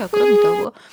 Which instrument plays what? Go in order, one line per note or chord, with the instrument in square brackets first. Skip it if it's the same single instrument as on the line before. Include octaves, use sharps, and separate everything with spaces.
[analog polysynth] G#4